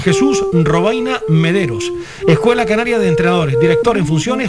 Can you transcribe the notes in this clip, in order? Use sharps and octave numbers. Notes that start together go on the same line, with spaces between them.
G4
A#4
A4
A4
G4
F4
G4
A4
A4
A#4
A#4
A#3
C4
D4
D#4
A3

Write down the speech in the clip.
Jesús Robaina Mederos. Escuela Canaria de Entrenadores, director en funciones